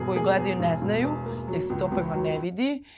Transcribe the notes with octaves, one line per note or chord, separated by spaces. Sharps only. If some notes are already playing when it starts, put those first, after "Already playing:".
Already playing: E1 E2 G#4
A#3 G#4
E2
E1
E1
E2
A#3
F#3
C#2
C#2
F#3